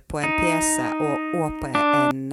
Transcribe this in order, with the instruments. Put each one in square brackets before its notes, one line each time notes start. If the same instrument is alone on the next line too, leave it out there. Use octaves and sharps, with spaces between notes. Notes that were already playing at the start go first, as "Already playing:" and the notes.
[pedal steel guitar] D#4
D4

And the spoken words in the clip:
på en PC og, og på en